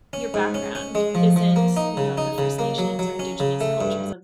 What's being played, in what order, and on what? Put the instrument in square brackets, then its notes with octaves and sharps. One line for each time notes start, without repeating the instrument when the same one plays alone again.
[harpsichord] C#4
G#2
C#4
C#4
G#3
F3
F3
A#3
D#4
C#3
D#4
C#3
A#3
F#3
F#3
C#4
C#3
A3
G2